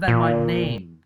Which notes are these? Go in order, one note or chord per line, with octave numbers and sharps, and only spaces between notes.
A#2